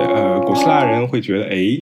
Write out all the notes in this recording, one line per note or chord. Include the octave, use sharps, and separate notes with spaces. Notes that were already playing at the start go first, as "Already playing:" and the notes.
Already playing: C#4 F4
C#4
D4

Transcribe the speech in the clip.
呃，古希腊人会觉得，哎，